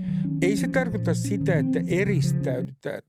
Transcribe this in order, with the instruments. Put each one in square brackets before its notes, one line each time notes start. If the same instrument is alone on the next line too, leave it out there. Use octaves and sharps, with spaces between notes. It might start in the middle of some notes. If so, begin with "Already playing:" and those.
Already playing: [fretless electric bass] F#3
D#3
C#4
C#4
F3
F3
A#2
F3
C#4
D#3
C4
F3
C#3
C#3
F3
C#4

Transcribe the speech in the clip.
Ei se tarkoita sitä, että eristäydytään.